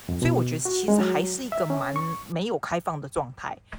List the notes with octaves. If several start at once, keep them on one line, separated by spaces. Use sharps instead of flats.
F2
B2
F#4
G#3
F#3
E5
C#4
C#6